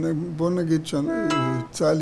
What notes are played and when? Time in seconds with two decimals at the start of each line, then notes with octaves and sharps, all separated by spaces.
1.04 E4
1.30 G#4 B5 E6